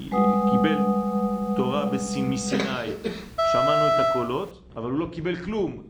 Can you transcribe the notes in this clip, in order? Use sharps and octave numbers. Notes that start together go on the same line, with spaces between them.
G3 G#3 B4 F#5 D#6
E5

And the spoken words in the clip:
קיבל תורה בסין מסיני, שמענו את הקולות, אבל הוא לא קיבל כלום.